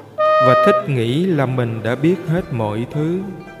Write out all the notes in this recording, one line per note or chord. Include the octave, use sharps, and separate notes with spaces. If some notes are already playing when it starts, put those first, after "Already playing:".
D#5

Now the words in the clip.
và thích nghĩ là mình đã biết hết mọi thứ,